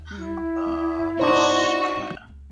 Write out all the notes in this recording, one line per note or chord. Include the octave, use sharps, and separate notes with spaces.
E4
D4 D#4 F#4 C5 C#6